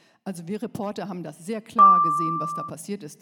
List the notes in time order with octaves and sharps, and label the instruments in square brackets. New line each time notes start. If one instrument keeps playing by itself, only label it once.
[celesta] D6